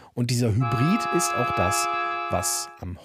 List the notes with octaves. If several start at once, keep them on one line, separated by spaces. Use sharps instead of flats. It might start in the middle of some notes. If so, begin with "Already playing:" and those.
F4 G#4 G#5 D6 E6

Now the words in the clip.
und dieser Hybrid ist auch das, was am